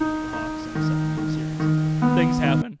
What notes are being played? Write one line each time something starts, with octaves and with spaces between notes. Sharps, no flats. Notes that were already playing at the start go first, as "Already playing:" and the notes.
Already playing: D#4
D#4
D#3
D#3
D#3
B3
D#3